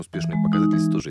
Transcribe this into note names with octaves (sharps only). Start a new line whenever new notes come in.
E3
G#3
D#4
E3